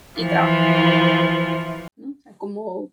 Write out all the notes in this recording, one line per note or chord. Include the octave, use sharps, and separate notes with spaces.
E3 F3